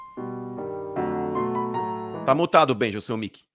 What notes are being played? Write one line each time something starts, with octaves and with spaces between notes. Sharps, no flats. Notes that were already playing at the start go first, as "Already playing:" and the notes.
Already playing: C6
B2 G3
G2 D#3 G3
F2 D3 F#3 A3
B2 F#3 A3 C6
B5
A2 F#3 A3 A#5
E3 G#3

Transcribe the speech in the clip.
Tá mutado, Benjo, seu Mickey.